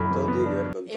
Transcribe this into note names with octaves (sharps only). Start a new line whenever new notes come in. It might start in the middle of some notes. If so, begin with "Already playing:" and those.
Already playing: F#2 B5
E3
B3
D4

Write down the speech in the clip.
Todo tiene que ver con todo.